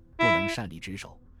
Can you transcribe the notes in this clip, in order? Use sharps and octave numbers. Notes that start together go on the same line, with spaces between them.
E4